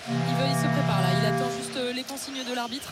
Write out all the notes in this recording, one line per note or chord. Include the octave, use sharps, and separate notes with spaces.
C3 E3 A#3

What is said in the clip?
Il, veut, il se prépare là, il attend juste euh, les consignes de l'arbitre.